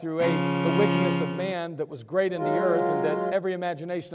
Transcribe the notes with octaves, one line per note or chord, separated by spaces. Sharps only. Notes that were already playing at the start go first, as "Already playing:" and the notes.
C#3 F3
F#3 G#3 F4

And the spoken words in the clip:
through 8, the wickedness of man that was great in the earth, and that every imagination